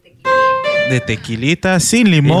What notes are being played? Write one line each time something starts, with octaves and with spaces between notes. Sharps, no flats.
C5
D5